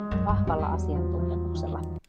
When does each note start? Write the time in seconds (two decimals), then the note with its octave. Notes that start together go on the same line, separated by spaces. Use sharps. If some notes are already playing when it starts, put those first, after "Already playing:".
Already playing: G#3
0.11 F#2
0.29 G2
0.47 E2 G3
0.71 F#3
0.95 F3
1.19 F3
1.54 D#3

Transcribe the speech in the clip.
vahvalla asiantuntemuksella.